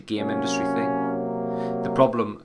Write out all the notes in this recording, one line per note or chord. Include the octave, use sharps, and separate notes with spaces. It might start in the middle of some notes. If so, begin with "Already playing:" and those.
C3 F#3 A#3 C#4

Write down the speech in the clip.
game industry thing. The problem